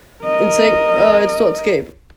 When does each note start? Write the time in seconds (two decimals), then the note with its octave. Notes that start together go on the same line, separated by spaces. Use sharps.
0.23 A#4 D#5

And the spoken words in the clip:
en seng og et stort skab